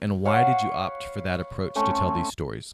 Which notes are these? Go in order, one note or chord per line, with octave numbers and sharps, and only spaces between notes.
B4 C#5 F5 F#5
A3 C4 C#4